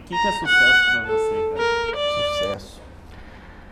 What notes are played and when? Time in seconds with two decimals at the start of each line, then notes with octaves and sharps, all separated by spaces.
0.13 A#5
0.46 F#5
1.05 A4
1.57 A#4
1.96 D5